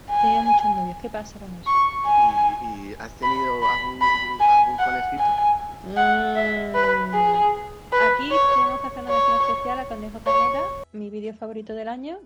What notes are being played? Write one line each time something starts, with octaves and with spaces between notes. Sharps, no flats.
G#5
C#6
G#5
B5
B5
B5
G#5
F#5
G#5
F#5
E5
B4
G#4
B4
C#5
C#5
C#5